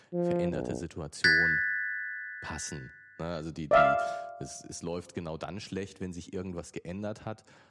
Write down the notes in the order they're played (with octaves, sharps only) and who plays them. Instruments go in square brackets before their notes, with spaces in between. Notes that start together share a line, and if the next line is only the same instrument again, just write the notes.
[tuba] F3
B1
[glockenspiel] F#6 G#6 A6 B6
[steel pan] D5 E5 F5